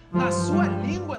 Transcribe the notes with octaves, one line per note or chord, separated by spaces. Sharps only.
G2 F3
G3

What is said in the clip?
na sua língua,